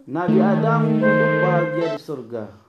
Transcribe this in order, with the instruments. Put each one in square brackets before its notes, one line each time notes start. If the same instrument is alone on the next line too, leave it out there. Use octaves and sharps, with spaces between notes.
[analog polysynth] D#3 A3
[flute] C5
[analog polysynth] A4 E5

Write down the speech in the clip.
Nabi Adam hidup bahagia di surga.